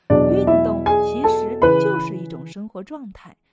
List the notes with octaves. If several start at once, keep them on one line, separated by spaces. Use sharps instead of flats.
E2 B2 F#3 D4 D5
E4 E5
G#4 G#5
A4 A5
C#3 E3 B4 B5